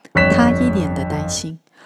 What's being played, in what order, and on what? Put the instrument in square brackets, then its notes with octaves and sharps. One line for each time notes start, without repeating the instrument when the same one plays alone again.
[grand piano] G1 F2 C#5 F#6 B6 E7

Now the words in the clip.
他一脸的担心。